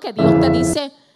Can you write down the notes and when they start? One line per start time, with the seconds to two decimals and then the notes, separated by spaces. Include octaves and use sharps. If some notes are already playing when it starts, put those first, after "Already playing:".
0.19 G1 F2 C#3 E3 E5
0.41 E5